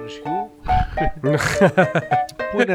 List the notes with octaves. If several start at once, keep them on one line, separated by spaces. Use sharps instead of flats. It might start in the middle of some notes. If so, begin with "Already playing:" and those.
Already playing: D4 A4
F#5 A5
F#5 A5
D#5 G5
D5
D#4 A4 D5
C5 D#5
D#5
D5 F#5
C5 D#5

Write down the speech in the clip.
νησιού, που είναι